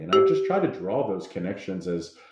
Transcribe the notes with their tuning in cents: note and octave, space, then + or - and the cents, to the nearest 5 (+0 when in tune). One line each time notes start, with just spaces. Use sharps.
G4 -25